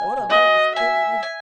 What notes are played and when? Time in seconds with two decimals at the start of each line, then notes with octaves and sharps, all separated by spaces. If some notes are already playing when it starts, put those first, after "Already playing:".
Already playing: G#5
0.30 F#4 D#5
0.76 E5 G#5
1.23 G#5